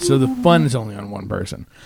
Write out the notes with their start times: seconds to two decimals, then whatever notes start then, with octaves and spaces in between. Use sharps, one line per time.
0.01 F4
0.19 C4
0.36 B3
0.48 A#3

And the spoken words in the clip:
So the fun is only on one person.